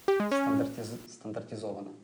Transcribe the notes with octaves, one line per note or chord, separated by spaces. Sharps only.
G4
G#3
C#4